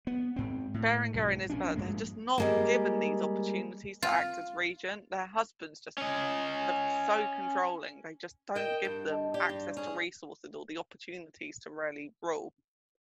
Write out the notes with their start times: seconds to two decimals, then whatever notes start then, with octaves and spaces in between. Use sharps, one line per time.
0.07 B3
0.36 G#2 C4
0.74 A2
1.14 B1 G#2 F#3
1.50 A#1 C#4 D4
1.76 A#1 G2 G#3 A#3
2.38 G3 G#3 A#3
4.02 F4
5.98 C#4 D#5
8.55 A#4 D#5 G5 D7 E7
8.85 G2
9.10 D#5 A5
9.34 G4 D5
9.49 G2
9.77 C#4 G#4